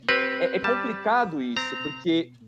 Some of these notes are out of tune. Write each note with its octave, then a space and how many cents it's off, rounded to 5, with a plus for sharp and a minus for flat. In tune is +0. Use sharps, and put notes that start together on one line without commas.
C4 +10 G4 -35 B4 -15
G3 +0 A5 +5
C4 -20 A#5 -10